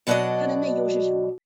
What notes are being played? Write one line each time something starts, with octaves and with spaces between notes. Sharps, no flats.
B2 F#3 D4 F#4 D5 D#5